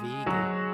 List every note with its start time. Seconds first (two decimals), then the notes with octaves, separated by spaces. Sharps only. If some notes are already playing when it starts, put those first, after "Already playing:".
Already playing: G#3 G#4
0.26 F#3 F#4